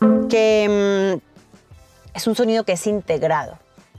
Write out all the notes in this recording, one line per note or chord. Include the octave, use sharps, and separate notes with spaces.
A3 C4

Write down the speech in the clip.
que mm, es un sonido que es integrado.